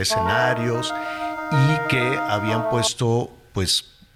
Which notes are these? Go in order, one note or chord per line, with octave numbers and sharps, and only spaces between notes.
A3
A#4
D#4
D#4
D#4
F5
D#4
F5
D#4
A#4
F5
D#4
D#4
F5
D#4
A3
A3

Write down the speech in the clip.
escenarios y que habían puesto pues